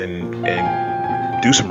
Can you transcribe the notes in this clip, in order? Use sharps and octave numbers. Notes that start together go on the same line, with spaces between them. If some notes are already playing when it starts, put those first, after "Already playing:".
Already playing: F3
A#2
F5
G#5
F3 G5
G5
G#5
C3 G5
G5